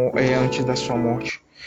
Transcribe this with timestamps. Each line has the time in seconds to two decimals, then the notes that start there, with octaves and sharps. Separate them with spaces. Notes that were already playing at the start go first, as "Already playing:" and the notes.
0.13 C#2 B2 F#3 A3 C#4 A4
0.29 A4
0.40 B4
0.68 A4
0.95 E4